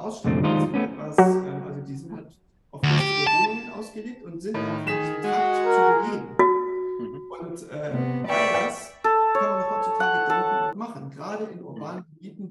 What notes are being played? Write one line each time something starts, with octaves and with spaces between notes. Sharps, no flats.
C2 F2 A#2 D3 A3 C4
D#3 G3 G#3 D#4 F4 C5
A3 B3 C#4
F#3 F#4
D2
G4
A5
A2 D#3
G#4 B6 E7
G#3 F#4 F#5
A#4
F#4
C3 B3
B4 D5 E5 G5 C#6
A4
C#5
F#5
A4